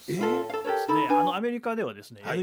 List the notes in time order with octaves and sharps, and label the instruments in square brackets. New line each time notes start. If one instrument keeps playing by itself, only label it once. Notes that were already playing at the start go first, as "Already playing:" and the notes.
[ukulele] F4 A4
A4 F5
G4 A4 A#4 C#5
D#4 E4 A4 B5
D4 B4 G#5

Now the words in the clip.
そうですね。あの、アメリカではですね、はい。